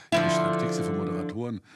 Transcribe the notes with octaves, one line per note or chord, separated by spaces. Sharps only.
D3 F3 E4